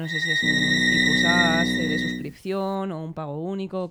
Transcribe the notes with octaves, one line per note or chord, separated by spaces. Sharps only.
A#6 B6
B1